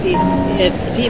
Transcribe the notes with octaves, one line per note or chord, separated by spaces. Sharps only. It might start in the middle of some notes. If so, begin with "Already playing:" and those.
F#2 A#5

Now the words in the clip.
في في